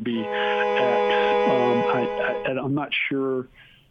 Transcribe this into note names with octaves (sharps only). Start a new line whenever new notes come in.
G#3 B4